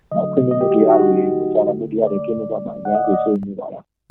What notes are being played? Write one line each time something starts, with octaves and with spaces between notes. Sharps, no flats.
D3 F#3 A3 D#5
D#5
G4
F#4
D#4
F#4
D3 A3
D5
F#5
D#5
D5
D#5